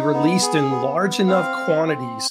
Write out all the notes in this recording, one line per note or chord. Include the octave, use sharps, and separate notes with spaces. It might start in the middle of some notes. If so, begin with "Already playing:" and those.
Already playing: D#4
B3
G#4
B3
B3
C4 F5
C4
C4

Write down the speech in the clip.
released in large enough quantities